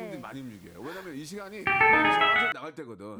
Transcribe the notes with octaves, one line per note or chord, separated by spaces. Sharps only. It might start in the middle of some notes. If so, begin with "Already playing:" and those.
G4
A4
D#4
G#4
E5
F#5